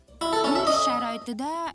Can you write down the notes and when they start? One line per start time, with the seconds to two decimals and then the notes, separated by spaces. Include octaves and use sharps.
0.21 E4
0.33 A4
0.44 C#4
0.55 E5
0.67 D#5